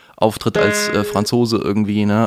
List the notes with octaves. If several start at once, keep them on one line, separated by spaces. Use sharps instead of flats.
G#3